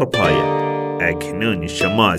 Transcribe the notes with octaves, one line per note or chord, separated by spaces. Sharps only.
D5
D3 G3 A#3 D#5
E5